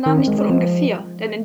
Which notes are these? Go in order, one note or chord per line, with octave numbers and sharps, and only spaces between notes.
D#3
C4
G#3
G#3
F3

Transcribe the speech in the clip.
Namen nicht von ungefähr, denn in